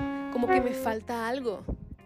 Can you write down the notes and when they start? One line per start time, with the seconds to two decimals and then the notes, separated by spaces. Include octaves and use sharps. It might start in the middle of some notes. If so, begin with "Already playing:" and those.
Already playing: C#4
0.48 C4 F#4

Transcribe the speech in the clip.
Como que me falta algo.